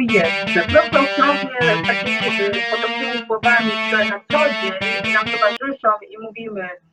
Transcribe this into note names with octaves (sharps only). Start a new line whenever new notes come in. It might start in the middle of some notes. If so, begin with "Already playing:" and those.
A3
G3
A3
A#3
G3
E3
G3
A3
G3
A3
A#3
A3
A#3
A3
G3
A3
A#3